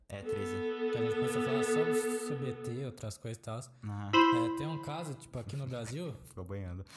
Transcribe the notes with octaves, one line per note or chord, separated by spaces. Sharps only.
B3 A4
E4 C5 B5